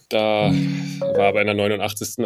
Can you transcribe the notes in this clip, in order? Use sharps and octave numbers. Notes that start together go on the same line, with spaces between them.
D3 F#3 C#4
C#5
B4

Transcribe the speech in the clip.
Da war aber in der 89.